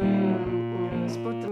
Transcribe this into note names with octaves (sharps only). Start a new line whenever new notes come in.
A#2 G3
A#2
A#2 F3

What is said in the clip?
um, sporta